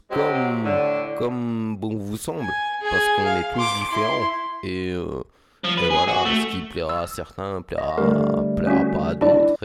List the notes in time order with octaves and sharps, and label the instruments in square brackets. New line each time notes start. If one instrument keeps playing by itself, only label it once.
[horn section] F#3 G#3 C4 G4
A2 D3
[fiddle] G#5
G#4 G#5
F5
C6 D6
E4 C6
[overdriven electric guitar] F3
B4
G#4
F#4
A3
[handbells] E6
D#5
[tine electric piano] D3 G3 A3 [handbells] A#4
[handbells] C#4 F#4
D4 E4 D5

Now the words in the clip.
comme, comme bon vous semble. Parce qu'on est tous différents. Et, euh, et voilà, ce qui plaira à certains plaira, plaira pas à d'autres